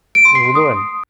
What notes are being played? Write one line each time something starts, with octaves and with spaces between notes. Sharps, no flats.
D7
C6
C7
C6
D#6